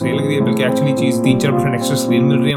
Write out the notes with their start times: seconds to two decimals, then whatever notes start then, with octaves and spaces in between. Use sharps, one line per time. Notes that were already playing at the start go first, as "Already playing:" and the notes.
Already playing: A2 E3 C4
0.12 G#3
0.40 A2
0.68 C4
0.97 A#2
1.24 G3
1.52 F4
1.81 C4
2.08 A#2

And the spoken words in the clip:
सही लग रही है बल्कि एक्चुअली चीज़ तीन चार परसेंट एक्स्ट्रा स्क्रीन मिल रही है